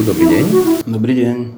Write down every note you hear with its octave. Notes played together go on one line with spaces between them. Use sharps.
E4
D4
F#4
E4